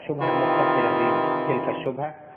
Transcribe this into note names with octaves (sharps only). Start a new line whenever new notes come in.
C3 D#3 E3 C4 F4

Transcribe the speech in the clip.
شبهة متصلة بتلك الشبهة